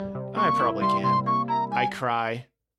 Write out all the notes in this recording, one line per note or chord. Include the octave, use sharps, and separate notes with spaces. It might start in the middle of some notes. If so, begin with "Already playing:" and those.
Already playing: G3
C3
A#3 C#6
E4
G3 C6
C3 C6
A#3 C#6
E4 A#5
G3 G#5